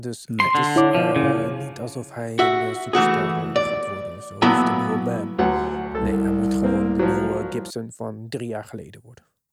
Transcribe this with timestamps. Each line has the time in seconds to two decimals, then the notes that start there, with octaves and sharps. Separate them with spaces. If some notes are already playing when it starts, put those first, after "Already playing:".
0.40 C6
0.55 D3
0.76 E4 C#5 D6
0.95 F3
1.16 C#3
2.39 F#4 E5
2.93 E3 A3 F#4 G#4
3.56 D5
4.42 A#2 F#3 B3 E4 A4 G#5
5.39 D2 F#3 F#5
5.95 C2 A4
6.64 A#3 C4
6.99 F3 F#3